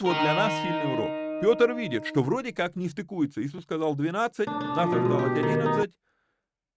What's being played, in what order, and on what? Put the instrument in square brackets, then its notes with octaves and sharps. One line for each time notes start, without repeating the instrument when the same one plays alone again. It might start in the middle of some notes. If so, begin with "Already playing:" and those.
[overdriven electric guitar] D#4 A#4
[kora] D4
D4
F3
B2
G#3
G4
D#3
D#4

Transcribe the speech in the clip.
вот для нас сильный урок. Петр видит, что вроде как не стыкуется. Иисус сказал 12, нас осталось 11,